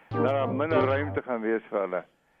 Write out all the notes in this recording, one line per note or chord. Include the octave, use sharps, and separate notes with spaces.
A2 D#3 A#3 D4 G4
C3 G3 A#3
A2 F3 C4 G4 A#4 D5
A2
G2